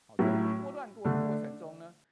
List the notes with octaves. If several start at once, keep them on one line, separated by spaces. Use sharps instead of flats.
A2 F#3 C#4 E4
D3 A3 D4